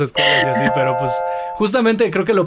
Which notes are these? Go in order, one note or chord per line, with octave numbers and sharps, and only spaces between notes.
C5 D#5 F5 A5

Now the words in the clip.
escuelas y así, pero pues justamente creo que lo